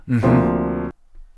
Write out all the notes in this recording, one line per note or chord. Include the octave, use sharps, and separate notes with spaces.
D2 C3 F3 A#3 D4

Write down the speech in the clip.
Mm-hmm.